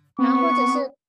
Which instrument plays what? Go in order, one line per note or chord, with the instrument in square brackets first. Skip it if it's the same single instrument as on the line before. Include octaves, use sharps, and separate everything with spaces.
[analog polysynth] B3 [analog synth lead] C4 [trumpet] C#6